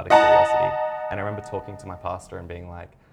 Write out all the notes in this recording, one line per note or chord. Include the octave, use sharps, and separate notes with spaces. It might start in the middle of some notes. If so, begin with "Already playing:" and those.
D#5 F#5 A5 A#5